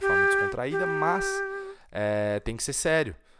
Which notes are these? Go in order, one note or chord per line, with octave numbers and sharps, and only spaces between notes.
G4
G4